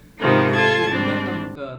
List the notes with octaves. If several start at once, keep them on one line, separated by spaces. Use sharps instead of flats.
G#2 C3 D#3 F3 B3 D#4
F4 A4 A5 G#6
G#2 G3 C4 D4